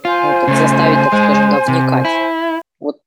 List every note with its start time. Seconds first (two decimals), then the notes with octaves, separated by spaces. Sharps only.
0.05 F4 C5 G#5
0.47 C#3 A3
1.12 G#3
1.68 C3
2.05 E4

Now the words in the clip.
ну, так заставить, так скажем, да, вникать. Вот